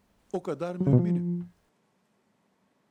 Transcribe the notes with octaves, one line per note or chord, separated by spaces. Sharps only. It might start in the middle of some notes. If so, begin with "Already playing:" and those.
F#3
C#3
B2
F3